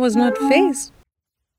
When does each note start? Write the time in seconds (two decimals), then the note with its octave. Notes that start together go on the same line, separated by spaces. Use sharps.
0.14 C#4
0.22 C5
0.31 A4
0.40 C#4